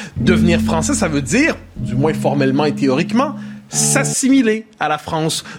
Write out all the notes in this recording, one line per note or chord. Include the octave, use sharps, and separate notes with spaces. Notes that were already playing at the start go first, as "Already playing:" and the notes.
F1 A3
C3 G#3
D2